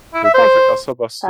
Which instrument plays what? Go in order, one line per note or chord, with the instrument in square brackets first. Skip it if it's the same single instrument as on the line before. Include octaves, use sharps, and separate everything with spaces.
[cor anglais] E4
E5
C5